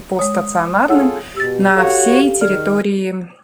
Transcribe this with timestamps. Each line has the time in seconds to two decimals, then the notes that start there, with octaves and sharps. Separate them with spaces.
0.19 G#3 C#5 D#6
0.88 F4 G#4 A4 C#5 F#5 E6
1.37 B2 G4 E6 A6
1.76 F#4 A4 C#5 F5 F#5
2.41 D#3 G#4 D5 F6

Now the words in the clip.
по стационарным на всей территории